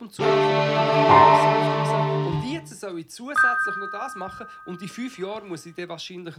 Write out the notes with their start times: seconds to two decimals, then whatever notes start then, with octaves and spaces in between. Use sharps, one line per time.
0.20 D3 A3 D4 G4 A4 F5
1.09 A5 A#5 C6
3.36 D#6 G6